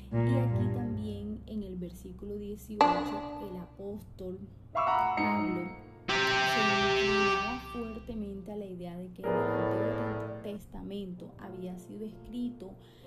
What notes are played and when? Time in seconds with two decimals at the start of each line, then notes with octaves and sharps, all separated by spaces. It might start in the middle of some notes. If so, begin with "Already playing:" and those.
0.13 A#2
0.50 G2
2.81 D4
4.75 E5 F5 B5 C#6 D6 E6
4.87 F#5 A#5 B5
5.17 G#2 D#4 A#5 C#7
6.10 G4 E5
9.24 A2 B3 G#4 A#4 D5